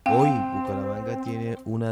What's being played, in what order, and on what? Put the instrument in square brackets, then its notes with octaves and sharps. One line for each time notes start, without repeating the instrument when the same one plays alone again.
[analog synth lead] C4 [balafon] F5 G5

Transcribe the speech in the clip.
hoy Bucaramanga tiene una